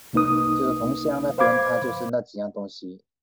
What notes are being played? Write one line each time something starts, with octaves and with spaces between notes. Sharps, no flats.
C2 A#3 D#4 B4 D#6
B4 C5 F5 B5 D6 G#6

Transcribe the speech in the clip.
就是桐乡那边它就是那几样东西，